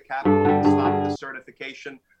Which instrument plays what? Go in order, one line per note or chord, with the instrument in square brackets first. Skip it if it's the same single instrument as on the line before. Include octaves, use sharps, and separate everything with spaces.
[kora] G2 [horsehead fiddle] A4
[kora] D3 G3
[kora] G2 [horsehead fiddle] G#4
[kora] D3 G3